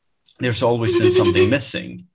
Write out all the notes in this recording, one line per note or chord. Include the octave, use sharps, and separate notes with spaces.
F#4
F4
F#4
F#4
F4
F#4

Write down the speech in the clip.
there's always been something missing.